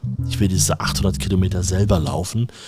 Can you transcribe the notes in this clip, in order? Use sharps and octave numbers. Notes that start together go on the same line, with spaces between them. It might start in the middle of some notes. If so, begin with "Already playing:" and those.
B2 G3
E2 B2 C#4
F#2 D3 D#3
C2 D3 G3
C#2 F#2 A2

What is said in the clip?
Ich will diese 800 Kilometer selber laufen,